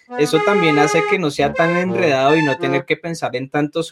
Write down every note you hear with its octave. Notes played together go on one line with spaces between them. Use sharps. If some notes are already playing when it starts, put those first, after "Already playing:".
B3
G#4
D2
C5
A#2
A5
F3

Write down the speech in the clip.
eso también hace que no sea tan enredado y no tener que pensar en tantos